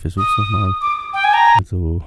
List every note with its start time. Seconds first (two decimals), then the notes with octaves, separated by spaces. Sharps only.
0.18 D#6
0.81 D6
1.14 G5
1.24 G#5
1.34 A#5